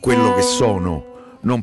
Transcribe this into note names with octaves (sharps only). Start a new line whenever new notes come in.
B3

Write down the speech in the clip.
quello che sono, non